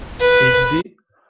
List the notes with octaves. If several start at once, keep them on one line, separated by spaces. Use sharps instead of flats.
B4